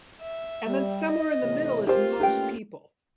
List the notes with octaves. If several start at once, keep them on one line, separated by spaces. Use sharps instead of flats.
E5
G3
D#5
A2 C3 E3
C4 F4 G4 A#4 C5
A3 A#3 C#4 G4 B4 G5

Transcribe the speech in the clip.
and then somewhere in the middle is most people.